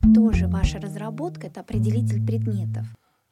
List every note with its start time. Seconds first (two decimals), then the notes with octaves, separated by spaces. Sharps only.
0.03 A3
0.32 F2 F3
0.63 D#3
1.73 A2